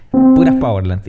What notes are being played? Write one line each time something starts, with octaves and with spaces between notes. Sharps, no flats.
C4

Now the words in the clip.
Puras Powerlands.